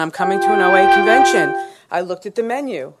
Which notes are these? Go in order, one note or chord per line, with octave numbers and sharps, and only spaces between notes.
F4 G4 G5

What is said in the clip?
I'm coming to an OA convention. I looked at the menu.